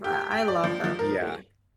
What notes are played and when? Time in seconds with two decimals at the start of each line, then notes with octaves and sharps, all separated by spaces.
0.04 G4
0.31 G5
0.48 D5
0.64 F3
0.84 F3
0.99 A#4